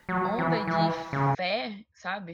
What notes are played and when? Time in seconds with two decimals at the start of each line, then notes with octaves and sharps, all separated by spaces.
0.09 F#3
0.39 E3
0.67 E3
1.13 C#3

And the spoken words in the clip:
onda de fé, sabe?